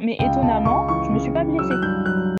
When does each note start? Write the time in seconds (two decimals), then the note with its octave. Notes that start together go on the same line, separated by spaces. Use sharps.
0.19 C#2 G5
0.42 C#2 A5
0.65 C#2 C#6
0.89 E3 C#6
1.12 C#3
1.35 E3
1.59 F#3 E6
1.71 F#6
1.82 G2 G6
2.06 F#3 F#6